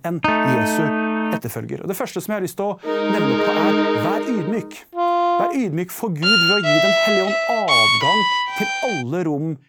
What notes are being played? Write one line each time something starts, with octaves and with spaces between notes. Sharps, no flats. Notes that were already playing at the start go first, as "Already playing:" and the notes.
A3 D#4
G#3 D#4 A#4
F4
F6
E5
E5
C#6
B5
G5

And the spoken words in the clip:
en Jesu etterfølger. Og Det første som jeg har lyst til å nevne på, er vær ydmyk. Vær ydmyk for Gud ved å gi Den hellige ånd adgang til alle rom